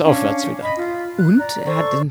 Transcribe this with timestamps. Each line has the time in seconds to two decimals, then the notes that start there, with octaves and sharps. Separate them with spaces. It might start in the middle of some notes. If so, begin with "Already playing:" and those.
0.04 C#4 D4 F5
0.63 D#5 B5
0.77 F4
1.18 F#6
1.39 D5 A#5
1.66 A4 C5 D5 C#6